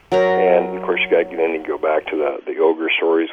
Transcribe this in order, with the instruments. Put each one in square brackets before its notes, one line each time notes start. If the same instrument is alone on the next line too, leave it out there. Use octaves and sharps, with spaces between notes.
[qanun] F#3 A#4 A#5